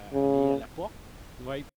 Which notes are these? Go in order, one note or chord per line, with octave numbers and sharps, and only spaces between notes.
C#3